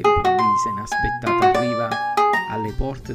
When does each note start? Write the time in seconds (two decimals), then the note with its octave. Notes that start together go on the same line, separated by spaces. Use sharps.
0.04 G#4
0.25 F#4
0.39 C6
0.92 G#5
1.27 F4
1.42 F#4
1.54 D5
1.91 G#5
2.17 G#4
2.33 A#5